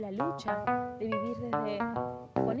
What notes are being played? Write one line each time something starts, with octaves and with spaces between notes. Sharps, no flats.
C#3
G#3
B3
C#5
D3
A#3
B2
C2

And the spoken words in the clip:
la lucha, de vivir desde con